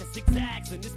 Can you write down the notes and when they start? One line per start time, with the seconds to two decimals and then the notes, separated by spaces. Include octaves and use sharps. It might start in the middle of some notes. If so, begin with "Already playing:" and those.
0.28 B3